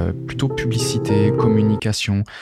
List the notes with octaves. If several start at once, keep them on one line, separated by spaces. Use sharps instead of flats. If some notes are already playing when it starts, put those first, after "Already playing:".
Already playing: C3
E3
C3
A4
E3
C3 G#4
E3
A#4
C3
A4
C3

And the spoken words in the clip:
plutôt publicité, communication.